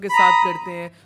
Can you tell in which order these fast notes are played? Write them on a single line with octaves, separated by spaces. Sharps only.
B5 A#5 D#6